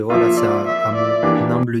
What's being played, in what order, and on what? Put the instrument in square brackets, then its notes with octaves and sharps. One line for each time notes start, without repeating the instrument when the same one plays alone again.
[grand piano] F3 A#3 F4 [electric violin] E5
[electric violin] D5
E5
D5
[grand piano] E3 A#3 D4 G4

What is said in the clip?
voilà, ça à mon humble